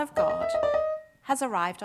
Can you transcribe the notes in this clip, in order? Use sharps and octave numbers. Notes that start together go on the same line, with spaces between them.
D#5
D#5
E5
D#5
D5
D#5